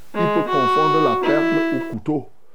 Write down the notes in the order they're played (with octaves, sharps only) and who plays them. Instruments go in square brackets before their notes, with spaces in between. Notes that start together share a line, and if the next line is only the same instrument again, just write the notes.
[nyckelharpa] G#3
F#4
E4